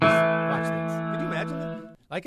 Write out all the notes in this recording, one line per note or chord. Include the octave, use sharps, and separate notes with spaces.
E3 A3